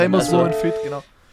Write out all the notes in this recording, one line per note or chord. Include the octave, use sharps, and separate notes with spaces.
D4
F5
A4
E5
A4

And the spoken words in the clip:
Famous also, woman fit, genau.